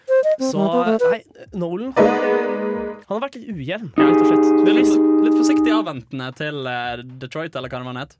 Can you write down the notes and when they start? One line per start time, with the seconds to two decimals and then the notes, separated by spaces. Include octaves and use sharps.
0.09 C5
0.24 D#5
0.39 C4
0.54 G3
0.72 B3
0.85 A3
1.00 B4
1.96 G#3 A#3 D#4 B4 D5
3.98 D#4 G4 G#4